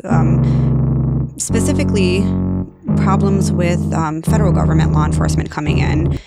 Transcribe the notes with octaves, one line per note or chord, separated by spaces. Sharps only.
C2 C3 D#3 A#3
F#1 F#2 C#3 F#3
F2 D#3 G#3
F1 D#2 D#3 F#3
F1 D#2 C#3 F3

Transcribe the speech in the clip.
Um, specifically, problems with um, federal government law enforcement coming in.